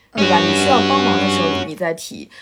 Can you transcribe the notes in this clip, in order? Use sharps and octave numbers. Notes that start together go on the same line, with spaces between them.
G2 C#4 F#4